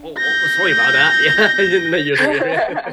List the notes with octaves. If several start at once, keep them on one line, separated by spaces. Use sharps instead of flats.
G6 A#6